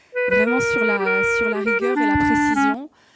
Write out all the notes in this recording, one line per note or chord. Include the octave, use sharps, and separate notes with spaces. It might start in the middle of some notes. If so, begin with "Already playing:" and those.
B4
B4
A#4
G4
A#4
G4
A#4
G4
D4
C#4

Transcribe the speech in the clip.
vraiment sur la, sur la rigueur et la précision.